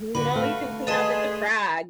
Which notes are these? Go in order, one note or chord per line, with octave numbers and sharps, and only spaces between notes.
D3 F#4 B4 B5
A3 A4 F5
G#4 B4 D5 D#5 A5 C6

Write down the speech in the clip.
You know, you can clean up at the crag.